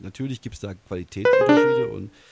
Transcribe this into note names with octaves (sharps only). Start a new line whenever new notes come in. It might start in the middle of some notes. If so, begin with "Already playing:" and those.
B4
C5
G#4
D4
A#4